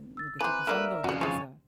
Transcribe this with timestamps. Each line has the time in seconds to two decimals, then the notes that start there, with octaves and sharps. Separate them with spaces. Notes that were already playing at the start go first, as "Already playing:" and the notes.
0.17 E6 A6
0.41 E3 C4 B4 G#5 A#5 D6
0.67 D3 A#3 F#4 A#4 D5 E5 F6
1.04 F2 C#3 F#4 F#5
1.21 F3 G#4 C#5 G#5 A5